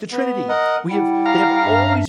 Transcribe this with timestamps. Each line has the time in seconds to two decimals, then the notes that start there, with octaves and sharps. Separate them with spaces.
0.12 B3
0.49 A#4 D#5 F#5
0.90 G3 E4 F#5 G5
1.26 F5 A#5
1.64 G2 D4 E5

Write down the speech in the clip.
the Trinity. We have, they have always